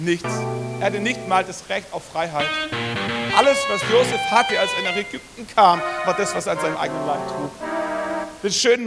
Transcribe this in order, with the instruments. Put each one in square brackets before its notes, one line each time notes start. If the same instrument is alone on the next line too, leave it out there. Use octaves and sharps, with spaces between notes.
[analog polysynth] B2 A3 G4 D7
[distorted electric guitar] D#4
A#2
G2
A#2
G4
C#5
B1
G5
B4
F5
[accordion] F4 D#5 F#5 D#6
D#3 F#3 D#4 A#4 C#5 C6
C3 F#3 A3 C4
G3 A#3 D#4 E4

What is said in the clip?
nichts. Er hatte nicht mal das Recht auf Freiheit. Alles, was Josef hatte, als er nach Ägypten kam, war das, was er an seinem eigenen Leib trug. Den schönen